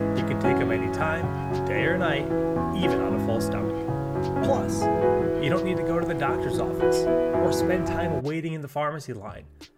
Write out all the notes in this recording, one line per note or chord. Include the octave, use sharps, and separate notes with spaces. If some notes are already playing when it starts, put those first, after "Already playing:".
Already playing: G#2 E3 G#3 C#4
E3
F#2 C#4 F#4
F#2
F#2
C#3
F#2
E3
E3
E3
E2
E3 C#4 F#4
G#2
E3
E3
C#3
F#2
C#4
G#2 B3 E4
E3
E4 G#4
E3
F#4 B4
E3
E3
E3
E3
F#2
E3
E3 F#4 B4
E3 B3 E4
F#2 B3 E4
E3
F#2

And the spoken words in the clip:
You can take them anytime, day or night, even on a full stomach. Plus, you don't need to go to the doctor's office or spend time waiting in the pharmacy line.